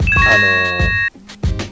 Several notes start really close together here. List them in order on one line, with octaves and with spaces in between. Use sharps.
E7 G#6 C#6 A#6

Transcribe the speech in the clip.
あの